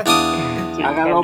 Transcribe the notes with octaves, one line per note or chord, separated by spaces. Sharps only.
E2 D4 F5 D6 D#6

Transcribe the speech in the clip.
Sí, también.